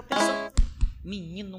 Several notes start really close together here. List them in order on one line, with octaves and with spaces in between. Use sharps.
C#4 G#3 E4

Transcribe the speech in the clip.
atenção menino